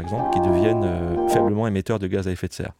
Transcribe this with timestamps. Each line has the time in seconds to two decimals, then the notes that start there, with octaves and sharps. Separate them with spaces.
0.04 G#4
0.17 C#4 D#4 F4 G4
0.47 E4 F#4
0.83 F4
1.16 A#3 G4 C6 C#6
1.30 F3 G#3 D#4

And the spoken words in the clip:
exemple, qui deviennent euh, faiblement émetteurs de gaz à effet de serre.